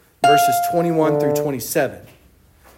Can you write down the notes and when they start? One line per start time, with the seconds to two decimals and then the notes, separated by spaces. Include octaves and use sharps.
0.24 F5
1.03 D3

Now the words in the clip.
verses 21 through 27.